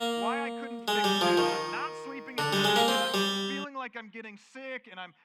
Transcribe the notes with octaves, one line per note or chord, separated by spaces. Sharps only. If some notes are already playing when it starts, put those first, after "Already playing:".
Already playing: A#3
G#3
G3
F3
D#3
D3
G3
G#3
A#3
C4
G3